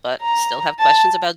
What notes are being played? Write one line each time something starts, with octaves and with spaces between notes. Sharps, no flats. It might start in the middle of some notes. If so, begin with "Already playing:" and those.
A#5
A5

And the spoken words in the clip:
but still have questions about